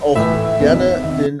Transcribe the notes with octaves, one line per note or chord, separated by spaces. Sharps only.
A2 E3 E5
E2 C3 D#3
C3 D#3 E5